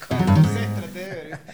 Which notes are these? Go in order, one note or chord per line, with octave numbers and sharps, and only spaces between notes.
B2
F#3
G2
D#3
G#2